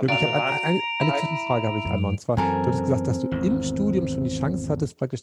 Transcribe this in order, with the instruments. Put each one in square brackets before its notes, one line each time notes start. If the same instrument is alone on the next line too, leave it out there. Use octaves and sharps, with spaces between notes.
[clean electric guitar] F#4 D5 F5 [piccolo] A#5 [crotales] D7 F7
[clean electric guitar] E4
[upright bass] F#2
[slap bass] F#2 E3 F#3 [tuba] C4 [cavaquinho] A4 A#4 G#5
[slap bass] G#1 E2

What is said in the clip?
Jürgen, ich habe eine, eine, eine Zwischenfrage habe ich einmal. Und zwar, du hattest gesagt, dass du im Studium schon die Chance hattest, praktisch